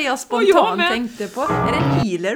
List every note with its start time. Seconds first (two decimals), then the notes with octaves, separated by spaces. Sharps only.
1.46 B1 G#4 D6
1.60 F1 F#2
1.80 C#3